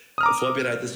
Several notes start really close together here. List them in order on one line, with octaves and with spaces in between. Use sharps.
D#6 F6 A#5 D6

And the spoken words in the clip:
vorbereitest.